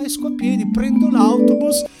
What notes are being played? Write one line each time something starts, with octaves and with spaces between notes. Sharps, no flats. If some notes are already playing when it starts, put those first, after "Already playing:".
Already playing: D4
B3
G3
A3
A3
B3
B3
D4
A4
B4
D5
D5